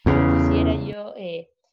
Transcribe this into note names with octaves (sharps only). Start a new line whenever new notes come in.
E2 C#3